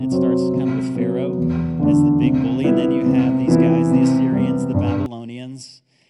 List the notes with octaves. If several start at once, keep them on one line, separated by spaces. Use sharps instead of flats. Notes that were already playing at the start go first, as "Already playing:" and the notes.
Already playing: C3
F#3 C4
C3
F#3 B3
E2
D3 A3 D4
C3
G3 B3 E4
C3
E3 B3 E4
C3
G3 B3
G2